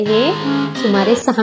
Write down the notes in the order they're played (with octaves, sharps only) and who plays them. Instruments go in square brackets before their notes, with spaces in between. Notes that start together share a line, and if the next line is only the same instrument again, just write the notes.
[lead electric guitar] D#3 G#3 [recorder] A4
[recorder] C#4
[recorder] C4 [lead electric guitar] G4 D#5
[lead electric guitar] F#2 [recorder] C5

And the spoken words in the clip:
हे सुमारे सहा